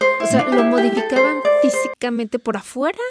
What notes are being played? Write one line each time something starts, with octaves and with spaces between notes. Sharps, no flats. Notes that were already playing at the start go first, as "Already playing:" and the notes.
C5
E4
D4
G4
E4
G4
A4
C5
D5
C5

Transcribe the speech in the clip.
O sea, ¿lo modificaban físicamente por afuera?